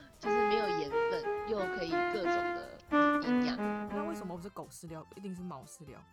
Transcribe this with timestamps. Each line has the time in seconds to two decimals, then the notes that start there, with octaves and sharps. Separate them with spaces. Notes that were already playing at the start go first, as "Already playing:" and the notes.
0.24 G#4
0.91 A#4
1.24 G#4
1.58 F#4
1.90 F4
2.24 F4
2.91 D4
3.25 B3
3.58 G#3
3.91 G#3